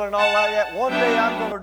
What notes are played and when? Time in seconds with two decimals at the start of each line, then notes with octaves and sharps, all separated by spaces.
0.18 F#5 A5
0.89 F#3 B3 D4 E5 G5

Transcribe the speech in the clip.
and all like that, one day I'm going